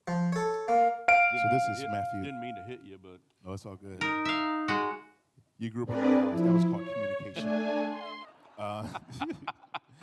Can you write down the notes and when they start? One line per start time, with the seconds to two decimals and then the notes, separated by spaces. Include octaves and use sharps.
0.08 F3
0.32 A4 C#5
0.68 A#3 F5
1.08 F5 D7
4.01 D#4 A#4
4.25 E5 F5
4.68 G#3 F#4
5.85 C4 D4 G#4 A#4 B4 D5
6.26 F3 E4
6.72 C#5
7.33 A3 D4 G#5
7.89 C6